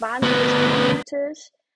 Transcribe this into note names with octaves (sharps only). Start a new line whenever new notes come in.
D2 B3